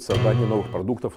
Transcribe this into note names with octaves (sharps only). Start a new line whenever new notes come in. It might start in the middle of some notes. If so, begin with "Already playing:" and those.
A#2
B2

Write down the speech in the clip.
в создании новых продуктов,